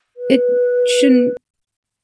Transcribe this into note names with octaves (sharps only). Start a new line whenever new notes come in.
B4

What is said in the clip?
it shouldn't.